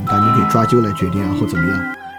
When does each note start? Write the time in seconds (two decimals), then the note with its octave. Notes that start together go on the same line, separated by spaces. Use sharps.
0.07 F4 F#5 E6
0.21 G#3 C4 F#4
0.38 D#3 E5 G#5
0.99 C#5
1.16 D4 E4
1.55 C4 F6 B6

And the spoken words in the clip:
当然你可以抓阄来决定啊，或怎么样。